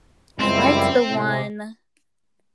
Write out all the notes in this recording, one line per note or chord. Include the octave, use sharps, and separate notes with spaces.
C#2 F#2 G3 C4 E4
A2 C3